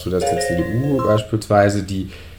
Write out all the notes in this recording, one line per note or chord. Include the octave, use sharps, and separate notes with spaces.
G#4 A#4 C#5 F5
C5 A#6
E4
C5
C6 E6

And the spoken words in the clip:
so, dass die CDU beispielsweise, die